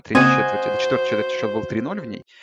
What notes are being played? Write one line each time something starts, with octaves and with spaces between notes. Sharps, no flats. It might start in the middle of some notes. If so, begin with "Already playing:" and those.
C#3 A#3 C4 F#4 C5 D#5 G#5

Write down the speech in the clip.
третьей четверти, до четвертой четверти счет был 3-0 в ней,